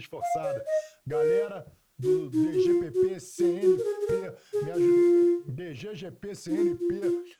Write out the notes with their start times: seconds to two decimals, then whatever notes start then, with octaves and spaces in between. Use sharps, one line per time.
0.21 F5
0.43 C#5
0.67 D#5
1.12 A#4
2.03 F#4
2.33 D#4
2.53 F#4
2.63 F4
2.94 F#4
3.39 F4
3.62 F#4
3.78 A#4
3.84 G#4
4.01 G#4
4.07 A#4
4.53 G#4
4.75 F4
6.49 D#4
6.56 F4
6.80 F4
7.03 F4